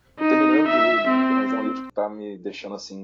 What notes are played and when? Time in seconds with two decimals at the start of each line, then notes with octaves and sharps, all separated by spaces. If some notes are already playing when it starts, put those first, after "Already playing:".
0.19 D#4
0.68 E5
1.08 C4